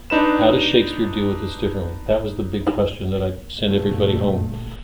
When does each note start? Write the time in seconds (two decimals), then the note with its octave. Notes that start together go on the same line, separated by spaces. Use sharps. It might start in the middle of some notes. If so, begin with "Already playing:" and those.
0.10 D4 D#4 B4 E7
3.64 D2 G2 A#2 A3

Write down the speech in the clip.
How does Shakespeare deal with this differently? That was the big question that I sent everybody home